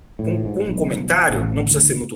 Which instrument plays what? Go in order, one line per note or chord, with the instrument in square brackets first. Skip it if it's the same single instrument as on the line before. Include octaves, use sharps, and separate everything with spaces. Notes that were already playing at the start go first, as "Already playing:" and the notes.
[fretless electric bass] A2
G#2
B1
A1
D2